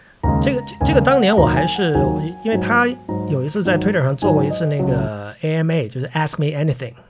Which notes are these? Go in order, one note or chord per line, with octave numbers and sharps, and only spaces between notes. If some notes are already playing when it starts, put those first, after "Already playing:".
D#2 C#3 G#3 A#5
D#2 C#3 G#3 G#5
F#5
D#2 D#3 F#3 A#5
G#5
F#5
D#2 D#3 F#3 G#5
G#2 F#3
G#2 F#3 A#5
G#2 D#3 F#3
G#2 D#3 F#3 G#5
D#5
C#2 C#3 F#3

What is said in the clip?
这个这这个当年我还是我，因为他 有一次在 Twitter 上做过一次那个 AMA，就是 Ask Me Anything。